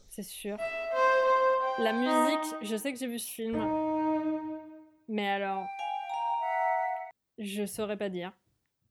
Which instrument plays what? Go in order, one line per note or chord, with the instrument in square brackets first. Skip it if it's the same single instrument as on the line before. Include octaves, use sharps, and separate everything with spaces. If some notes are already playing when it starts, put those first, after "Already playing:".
[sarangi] E5
C5
C5
G5
D#4
[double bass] D#4
[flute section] G5
[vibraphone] F5 G#5
F5 A#5
[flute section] E5 F#5